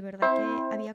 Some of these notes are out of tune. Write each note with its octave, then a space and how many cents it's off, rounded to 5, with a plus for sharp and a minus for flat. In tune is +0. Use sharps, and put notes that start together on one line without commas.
C4 +0 E4 -15 C5 +20